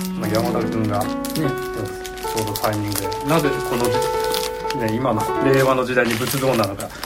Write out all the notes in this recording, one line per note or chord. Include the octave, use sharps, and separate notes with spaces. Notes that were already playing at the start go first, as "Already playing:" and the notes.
Already playing: F#3
E3
F#3
A3
B3
C#4
F#4
A4
A4
F#4
B4
A4
A4
A4
B4
A4
A4
F#4
E4
C#4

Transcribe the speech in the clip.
まあ、山田君がね。ちょうどタイミングで。なぜこのじ、ね、今の令和の時代に仏像なのか。